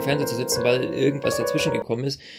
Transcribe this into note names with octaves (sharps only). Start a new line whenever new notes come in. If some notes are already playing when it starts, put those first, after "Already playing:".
Already playing: E3 A3 C4 A#4 C5
B4
A#4 C5
C5
B4 C#5
C#5
D5
B4 C#5
B4
A#4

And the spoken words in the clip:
Fernseher zu sitzen, weil irgendwas dazwischen gekommen ist,